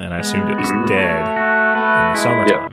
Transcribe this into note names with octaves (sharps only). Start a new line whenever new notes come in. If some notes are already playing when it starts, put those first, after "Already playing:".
G#3 B3
F#4
A3 C#5
F#4
A3 B4
G#3 E4